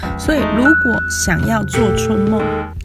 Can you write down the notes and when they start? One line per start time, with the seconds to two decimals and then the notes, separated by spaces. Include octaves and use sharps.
0.03 C#2 F3 C#4
0.37 G#3 A3 D#4
0.65 E6 F#6
1.39 C#3 F3
1.74 D2 A#2 G4 A4
2.39 D#2 G#3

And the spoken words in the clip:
所以，如果想要做春梦，